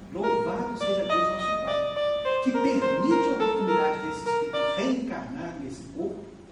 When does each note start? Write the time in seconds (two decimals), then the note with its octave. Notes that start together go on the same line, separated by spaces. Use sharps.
0.23 A#4
0.81 D5
1.09 D#5
1.39 D#5
1.67 D5
1.96 D5
2.25 C5
2.54 A#4
2.82 C5
3.11 A#4
3.40 A4
3.68 A#4
4.26 A#4
4.54 D5